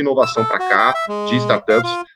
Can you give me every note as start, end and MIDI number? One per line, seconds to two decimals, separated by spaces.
0.22 0.31 88
0.36 0.53 69
0.60 0.75 66
0.78 0.93 79
0.94 1.05 76
1.09 1.57 56
1.70 1.81 77
1.84 2.01 65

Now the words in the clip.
inovação para cá de startups.